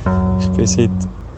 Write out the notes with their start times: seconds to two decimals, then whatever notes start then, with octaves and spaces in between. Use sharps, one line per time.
0.06 F#2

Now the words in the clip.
ich bin seit